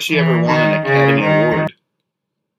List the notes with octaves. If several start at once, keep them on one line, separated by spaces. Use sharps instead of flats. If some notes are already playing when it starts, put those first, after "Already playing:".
E3
D#3
C#3
D#3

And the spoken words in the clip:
she ever won an Academy Award.